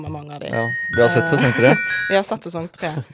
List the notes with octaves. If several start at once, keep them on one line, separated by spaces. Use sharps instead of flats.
A#6
F#6
D7
G#6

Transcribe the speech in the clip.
med mange av de. Ja, vi har sett Eh, sesong tre. Vi har sett sesong tre.